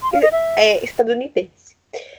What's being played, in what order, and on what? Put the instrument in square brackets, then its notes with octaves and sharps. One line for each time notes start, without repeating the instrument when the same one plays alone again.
[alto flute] C6
F5
D#5
E5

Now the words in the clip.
é, estadunidense.